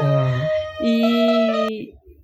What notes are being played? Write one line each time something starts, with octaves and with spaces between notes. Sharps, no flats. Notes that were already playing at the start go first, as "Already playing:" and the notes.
Already playing: D#5
E5
E5
D5
D#5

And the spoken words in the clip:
Uhum. E,